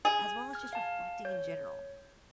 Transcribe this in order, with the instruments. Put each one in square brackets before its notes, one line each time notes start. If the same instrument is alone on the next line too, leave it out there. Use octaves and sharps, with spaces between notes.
[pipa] G#4
[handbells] F6 G#6
F5 A5
C#5 G6